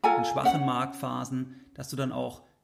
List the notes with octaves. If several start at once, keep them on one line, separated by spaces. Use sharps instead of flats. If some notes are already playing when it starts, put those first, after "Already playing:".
F4 A4 G#5 A#5
C#4 F#5